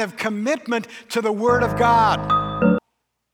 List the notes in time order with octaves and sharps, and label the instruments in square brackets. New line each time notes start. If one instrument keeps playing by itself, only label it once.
[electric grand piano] G#1 [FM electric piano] D#6
[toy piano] D#6
[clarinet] F#3 [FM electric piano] A3 D4 [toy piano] B4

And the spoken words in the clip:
of commitment to the Word of God,